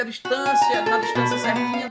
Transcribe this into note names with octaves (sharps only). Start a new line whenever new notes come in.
F#4
G#5
A#5
F4
A4
A#4
B2
B4
A#3
B3
F5